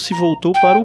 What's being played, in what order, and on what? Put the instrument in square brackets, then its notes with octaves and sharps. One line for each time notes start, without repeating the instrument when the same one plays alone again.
[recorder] A#5
G5